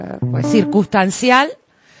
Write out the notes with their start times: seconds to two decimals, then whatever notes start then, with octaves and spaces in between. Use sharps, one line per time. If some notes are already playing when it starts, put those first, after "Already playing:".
0.22 B2
0.44 D4